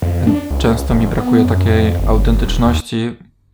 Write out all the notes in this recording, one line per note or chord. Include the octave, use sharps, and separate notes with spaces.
F2
D4
C#2
F1
B3
F#2
F2
G1
D#1
D#2